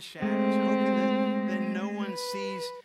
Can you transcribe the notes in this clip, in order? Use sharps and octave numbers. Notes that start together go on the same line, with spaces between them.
G#3 A3 C4
B4